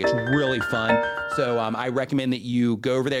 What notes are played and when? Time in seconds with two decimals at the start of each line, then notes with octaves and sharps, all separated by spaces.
0.04 E4 G4 A#4 D5 A6
0.18 A6
0.27 G6
0.33 A6
0.47 G6
0.61 F6
0.75 F6
0.89 A#4 D5 G5 A#5 A6
1.03 G6
1.17 F6
1.32 E6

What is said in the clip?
It's really fun. So um, I recommend that you go over there.